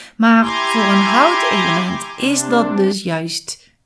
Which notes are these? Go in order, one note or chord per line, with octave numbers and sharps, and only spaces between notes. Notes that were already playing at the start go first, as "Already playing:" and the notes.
E4 G4 G#5 A#5 C6 D6
C3 D4